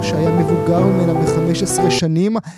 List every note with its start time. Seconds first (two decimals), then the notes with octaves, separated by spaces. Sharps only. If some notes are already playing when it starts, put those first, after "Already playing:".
Already playing: A1 G2 E3
0.26 A4
0.37 G4
0.48 A4
0.77 C2 C3 E3
1.15 G4
1.28 A4
1.69 F#4
1.78 B2 G4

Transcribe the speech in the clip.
שהיה מבוגר ממנה ב-15 שנים,